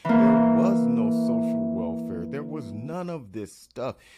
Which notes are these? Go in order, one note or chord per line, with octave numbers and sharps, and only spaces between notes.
E3 A#3